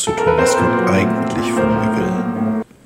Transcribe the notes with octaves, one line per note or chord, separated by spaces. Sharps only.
A4
A#4
B4
C4 A#4 C5
A#2
F#3
A3
C4
A#2
A2 A#4 C5
A2
F#3
A#3
A2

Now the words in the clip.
zu tun, was Gott eigentlich von mir will.